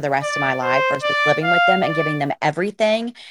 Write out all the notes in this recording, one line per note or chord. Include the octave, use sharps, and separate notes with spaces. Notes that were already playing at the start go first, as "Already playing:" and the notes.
D5
C5
D5
F5
D5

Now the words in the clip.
the rest of my life versus living with them and giving them everything